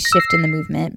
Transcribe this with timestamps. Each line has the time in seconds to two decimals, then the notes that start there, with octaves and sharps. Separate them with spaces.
0.05 A#6
0.12 E6
0.20 C7